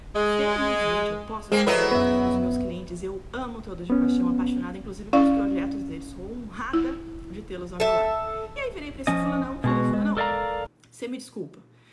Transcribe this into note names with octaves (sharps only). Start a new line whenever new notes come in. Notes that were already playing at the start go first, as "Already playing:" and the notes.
G#3
G#3 A#3 C4 G#4
F#3 E4 A4 B4 C#5 D#5 A#5
F#2 B3 B4 E5
B3 C#4
C#4 E4 D5 F5
E4
A4 E5
F3 C#4 D#5
B2 G#3 F#4
G#3
A4 A#4 D5 D#5 F5 A#5